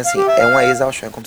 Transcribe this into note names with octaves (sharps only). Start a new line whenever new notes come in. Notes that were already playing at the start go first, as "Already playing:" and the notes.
F5
G4
E5
F5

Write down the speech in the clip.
assim, é uma exaustão, é como